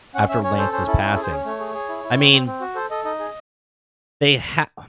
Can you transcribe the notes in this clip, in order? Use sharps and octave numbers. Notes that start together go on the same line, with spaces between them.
C#4 F#5
C#4 E5
C#4 C#5
A4 C5
C#4 C5
E4 A4
C#4
A4
G#4
C5
C#4 C#5
A3 C#5
G#4
G#4
E4
E4
C4
C4
C4
F#4
A4 C5
A4 D#5
D#4 D#5
G#4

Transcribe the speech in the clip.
after Lance's passing?" I mean, they have.